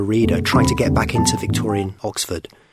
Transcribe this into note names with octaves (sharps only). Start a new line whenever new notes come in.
F#1 E2 B2 A3
E1 D2 C3 F#3 C4 B5
E1 D2 C3 G3
E2 B2 F#3 C4 A5
A2 E3 B3 D4
G5